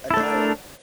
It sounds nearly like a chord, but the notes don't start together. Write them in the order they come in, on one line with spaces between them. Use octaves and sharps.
E4 A4 A3 D4 A#4